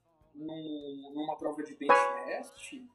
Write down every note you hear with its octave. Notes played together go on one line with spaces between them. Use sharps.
B4 C#5 G#5